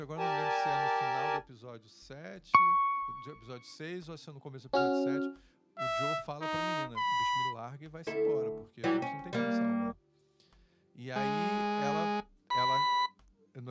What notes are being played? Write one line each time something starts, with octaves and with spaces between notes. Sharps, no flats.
G4 A#4 D5 G#5 A5
C#6
C#4 F#4 F6
E5
D#4
B5
D2 E4 A4
E3 F#3 G3
C#4
G3 A#3
G#3
B5